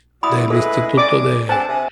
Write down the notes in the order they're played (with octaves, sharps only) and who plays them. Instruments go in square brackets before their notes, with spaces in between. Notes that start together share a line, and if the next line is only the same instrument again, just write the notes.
[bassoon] E4 [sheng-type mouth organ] F#4 D5 [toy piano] B5 D#6
[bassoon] G#3 [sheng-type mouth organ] E4 B4 [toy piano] A4
[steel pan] D5 D6 [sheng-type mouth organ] D#6
[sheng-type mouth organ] C4 D4 F#5 [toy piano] C5 G#5 [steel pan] A5
[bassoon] C3 [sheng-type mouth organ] D#6